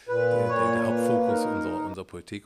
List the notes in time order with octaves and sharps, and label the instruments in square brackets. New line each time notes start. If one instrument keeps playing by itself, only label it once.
[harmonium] A#2 B4
A#2 C#5
A#3 B4
D#4 A#4